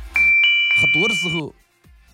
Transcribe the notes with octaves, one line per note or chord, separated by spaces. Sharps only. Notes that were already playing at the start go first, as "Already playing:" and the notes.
D7
F#7
D7